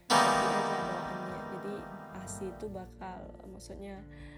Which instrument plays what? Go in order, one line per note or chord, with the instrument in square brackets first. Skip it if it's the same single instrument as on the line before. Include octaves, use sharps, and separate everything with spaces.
[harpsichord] D#3 E3 G3 G#3 A#3 B3